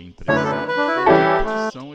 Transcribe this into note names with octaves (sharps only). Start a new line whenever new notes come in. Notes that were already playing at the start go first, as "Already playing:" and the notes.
F#2 D3 A3 C#4 E4 C#5
B4
A4
B4
B4
D4
E4
F#4
E3 G3 C#4 E4 G4 A4
A3